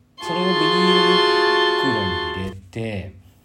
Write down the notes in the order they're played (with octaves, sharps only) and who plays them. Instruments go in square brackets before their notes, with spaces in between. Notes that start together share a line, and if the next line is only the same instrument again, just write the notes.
[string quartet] F4 F#4 G#4 A5 C6 C#6